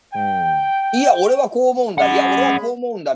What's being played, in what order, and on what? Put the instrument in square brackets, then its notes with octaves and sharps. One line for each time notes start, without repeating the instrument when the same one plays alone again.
[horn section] G5
[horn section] G#3 G#4 B5 [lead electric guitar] C#4 F#5